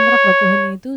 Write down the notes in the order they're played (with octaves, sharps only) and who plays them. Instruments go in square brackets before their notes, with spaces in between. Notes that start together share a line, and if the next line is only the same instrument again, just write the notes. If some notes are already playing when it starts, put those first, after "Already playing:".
Already playing: [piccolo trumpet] C#5